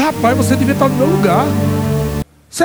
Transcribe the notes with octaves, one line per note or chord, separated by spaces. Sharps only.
G2 D#3 A#3
A3
D2 D3 G3
G3
G2 D3 A3
A3
D2 D3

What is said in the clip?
Rapaz, você devia estar no meu lugar. Você